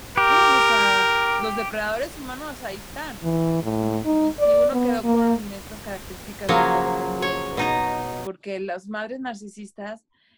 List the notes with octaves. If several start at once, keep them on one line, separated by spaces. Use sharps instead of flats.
G4 A#4
E3
A2
D#4
D5
B3
A#3
C#3 F3 F#3 A#3 C#5
C#5
B2 D#4 A#5